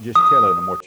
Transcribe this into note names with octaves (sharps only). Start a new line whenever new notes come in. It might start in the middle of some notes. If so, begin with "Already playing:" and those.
D#6